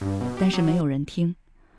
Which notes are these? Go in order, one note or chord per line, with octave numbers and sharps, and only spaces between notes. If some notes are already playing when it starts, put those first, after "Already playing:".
G2
B2
G4
F#3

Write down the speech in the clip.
但是没有人听，